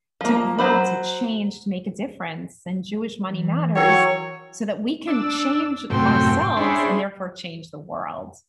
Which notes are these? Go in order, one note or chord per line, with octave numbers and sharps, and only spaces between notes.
F3 A#3
F#3 C5 B5
E3
F#3 E4 A#4 C#5 G5
D4 E6
F#2 A2 C3 G5 C6
C#4 D4 E4 G#4 C5